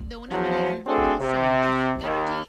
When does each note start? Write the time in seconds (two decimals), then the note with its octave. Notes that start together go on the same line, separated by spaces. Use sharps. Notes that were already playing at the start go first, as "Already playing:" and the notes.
0.30 E2 F3 F#3
0.87 A3 C4 D4 F#4 G#4 A4
1.20 C3
2.02 D#2